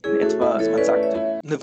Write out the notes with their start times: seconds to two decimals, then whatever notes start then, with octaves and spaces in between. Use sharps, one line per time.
0.04 C#4 E4 G#4
0.22 A3 F#4 A4
0.41 E4
0.59 E3 A4 C#5
0.77 C#4 B4 D5
0.96 A3
1.03 C#5 E5
1.15 E4